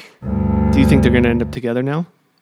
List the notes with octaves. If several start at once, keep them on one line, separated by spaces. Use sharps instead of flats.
D2 G2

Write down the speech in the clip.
Do you think they're going to end up together now?